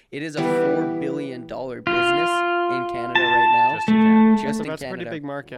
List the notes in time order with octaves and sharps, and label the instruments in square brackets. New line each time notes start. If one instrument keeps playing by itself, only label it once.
[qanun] E3 G3 B3
[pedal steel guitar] F4
A5
A3